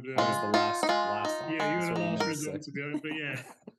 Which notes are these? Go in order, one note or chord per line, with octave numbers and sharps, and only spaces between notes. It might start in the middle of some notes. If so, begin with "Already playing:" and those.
G#3 F4
D#4 F4
D#4
G#3 F4
D#4
G#3
D#4
A#4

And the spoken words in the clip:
With uh, I was the last last option. Yeah, you were the last resort to, honest, but yeah,